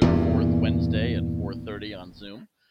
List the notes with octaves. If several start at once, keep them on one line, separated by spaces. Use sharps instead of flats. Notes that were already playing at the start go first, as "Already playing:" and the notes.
E2 G2 A#2